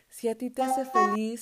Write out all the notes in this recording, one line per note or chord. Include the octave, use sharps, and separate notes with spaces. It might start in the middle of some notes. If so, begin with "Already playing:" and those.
C4
F#4